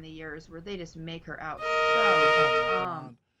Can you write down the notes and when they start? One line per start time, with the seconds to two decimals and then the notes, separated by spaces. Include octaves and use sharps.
1.63 A#4 D#5